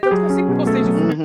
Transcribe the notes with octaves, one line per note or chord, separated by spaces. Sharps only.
G4
F#3 G#4
C#4
B2
A3 A4
F#3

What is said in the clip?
Tanto que eu sempre gostei de filme uhum.